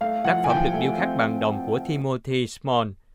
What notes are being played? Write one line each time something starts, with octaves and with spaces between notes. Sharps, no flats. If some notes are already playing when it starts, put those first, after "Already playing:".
A3 F5
F3 F#5
G#5
F3 G5
A3
C4
C4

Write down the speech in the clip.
Tác phẩm được điêu khắc bằng đồng của Timothy Small,